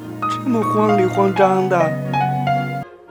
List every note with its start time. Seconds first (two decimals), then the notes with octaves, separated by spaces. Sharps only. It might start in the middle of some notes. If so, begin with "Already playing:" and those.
Already playing: A#2 G#3 D#4
0.22 D#6
0.62 C#6
0.89 F5
1.15 F5
1.36 G#5
1.40 C#3 F#3 B3 F#5
1.80 D#5
2.13 G#5
2.21 F#5
2.47 F5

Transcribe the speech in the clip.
这么慌里慌张的。